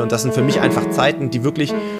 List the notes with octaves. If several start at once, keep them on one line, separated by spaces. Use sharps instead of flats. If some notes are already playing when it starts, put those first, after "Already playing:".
Already playing: A3
A3
G#3
F#3
E3
A3
G#3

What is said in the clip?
Und das sind für mich einfach Zeiten, die wirklich